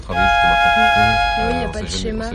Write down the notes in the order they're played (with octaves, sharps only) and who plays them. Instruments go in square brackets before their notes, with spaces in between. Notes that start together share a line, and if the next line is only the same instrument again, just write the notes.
[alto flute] F5 [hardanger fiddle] G#5